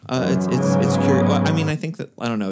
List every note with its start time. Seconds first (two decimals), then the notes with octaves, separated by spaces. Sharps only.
0.15 F#2 E3
0.50 G#2 C#3 F#3 G#3 B3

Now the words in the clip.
Uh, it's it's it's curious. I mean, I think that I don't know.